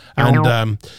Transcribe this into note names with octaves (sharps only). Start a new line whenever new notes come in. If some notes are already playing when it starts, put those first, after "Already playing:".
C#3
D#3